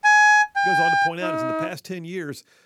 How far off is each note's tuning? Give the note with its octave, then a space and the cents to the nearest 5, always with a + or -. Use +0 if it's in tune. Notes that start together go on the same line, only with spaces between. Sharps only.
G#5 +20
G5 +35
D#4 +40